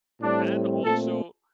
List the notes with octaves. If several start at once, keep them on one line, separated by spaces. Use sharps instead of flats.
A2 G3 C4 D4
A#2 A3 C4 A4